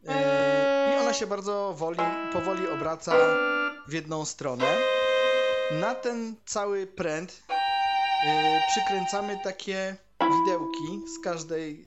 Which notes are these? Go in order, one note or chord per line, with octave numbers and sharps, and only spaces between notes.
C#4
G#3 E4
B3 C4 D4 F6
C5 D#5
G5 A#5
E4 B5